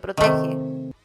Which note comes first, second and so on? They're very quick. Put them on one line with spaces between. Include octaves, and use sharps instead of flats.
D#3 A3 C3